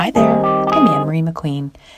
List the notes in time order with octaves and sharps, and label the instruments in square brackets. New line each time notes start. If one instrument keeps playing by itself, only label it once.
[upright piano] D#3 G3 C4 D#4 [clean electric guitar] G#4
[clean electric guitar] G4
G4
G#4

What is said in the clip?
Hi there, I'm Ann Marie McQueen,